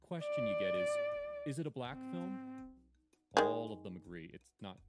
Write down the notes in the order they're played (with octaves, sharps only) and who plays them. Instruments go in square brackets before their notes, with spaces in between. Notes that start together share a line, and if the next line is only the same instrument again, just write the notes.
[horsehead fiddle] D5
C4
[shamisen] D#3 G#3